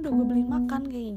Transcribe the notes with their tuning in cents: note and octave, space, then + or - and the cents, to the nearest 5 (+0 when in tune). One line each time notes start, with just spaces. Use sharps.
B3 -15